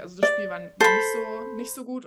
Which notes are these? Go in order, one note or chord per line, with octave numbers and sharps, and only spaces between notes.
D5
A4 C5 B5